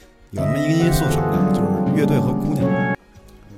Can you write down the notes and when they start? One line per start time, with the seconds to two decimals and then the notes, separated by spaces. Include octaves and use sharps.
0.37 D3 C4 D#5 E5
0.80 D3 E3 F4 G4 C5 F#5
1.07 B3 F4 F#4 G#4 A4
1.33 F#3 G3 C4 D4 F4
1.86 C#3 G3 G#3 A#3 C#4 D4
2.59 B2 F#3 C#4 F#4 A4 C#5